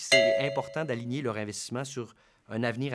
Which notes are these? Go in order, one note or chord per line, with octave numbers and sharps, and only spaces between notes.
C#5 E5 C7 F7 F#7